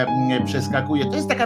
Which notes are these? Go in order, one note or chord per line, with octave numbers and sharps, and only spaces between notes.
D#3 G#5
G2
G2
G3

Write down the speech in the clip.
przeskakuje. To jest taka